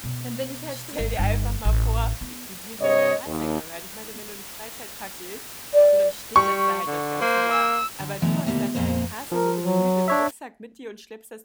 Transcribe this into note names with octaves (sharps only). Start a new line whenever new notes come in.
B2
G#1
G1
A1
B3
G2 C3 C#5 D#5
D#2
D5
G3 C#6
D3
A#3 C5
E6
D3
B2 D3 E3 F#3 A3
D2 B2 D#3 G3 A3 A#3
F2 A#2 A#3 C5
F3 A#4
F#3
D4 C#5 E5